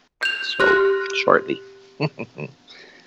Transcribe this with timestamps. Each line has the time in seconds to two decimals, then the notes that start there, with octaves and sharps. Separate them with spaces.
0.23 G6 F7
0.60 G4 C6 F6 F#6 A#6